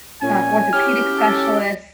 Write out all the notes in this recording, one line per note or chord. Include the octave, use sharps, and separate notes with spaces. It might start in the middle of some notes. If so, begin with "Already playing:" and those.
A#2 C#4 G#5
C#4 E4 F#4 G4 F6
A4